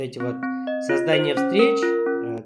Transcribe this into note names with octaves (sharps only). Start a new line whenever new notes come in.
C4
C4
D#5
F4
C5
C#4
A#4
F4
C#4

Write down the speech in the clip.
эти вот создания встреч, э,